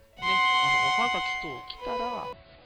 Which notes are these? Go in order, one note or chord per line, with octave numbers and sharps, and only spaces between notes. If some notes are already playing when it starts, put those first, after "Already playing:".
F#5 C6
B4